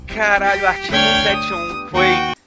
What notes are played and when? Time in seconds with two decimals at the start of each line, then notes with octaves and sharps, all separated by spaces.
0.44 G4
0.91 D2 D4 C#5 G5 F6 G#6
1.33 D#6
1.91 D#2 F#4 G5